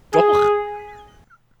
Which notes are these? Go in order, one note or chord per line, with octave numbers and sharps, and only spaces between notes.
G#4